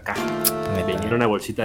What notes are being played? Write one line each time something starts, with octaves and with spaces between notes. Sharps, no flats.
D#2 A3 F4 G4